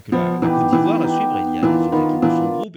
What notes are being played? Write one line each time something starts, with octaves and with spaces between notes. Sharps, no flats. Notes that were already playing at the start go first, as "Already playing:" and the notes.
F3 B3
E3 D#4 G4 B4
E3 B3
D#4 G4 B4
B3
E3 D4 F4 A#4
D#3 B3
E3 D4 F4 A#4